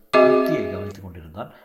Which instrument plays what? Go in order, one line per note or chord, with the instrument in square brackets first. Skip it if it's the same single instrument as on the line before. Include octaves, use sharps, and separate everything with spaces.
[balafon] C4 F#4 G#4 D#5 E5 D6